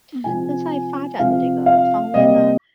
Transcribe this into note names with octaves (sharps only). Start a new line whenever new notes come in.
C3 F3 G#3 G#5
C3 F3 G#3 F5
F5
C3 G3 A#3 D#5